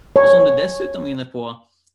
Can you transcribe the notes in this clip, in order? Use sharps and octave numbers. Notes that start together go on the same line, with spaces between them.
C#5